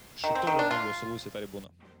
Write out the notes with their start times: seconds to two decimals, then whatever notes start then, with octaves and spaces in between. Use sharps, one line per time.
0.24 D#3
0.35 C4
0.47 D#3
0.59 D4
0.71 F4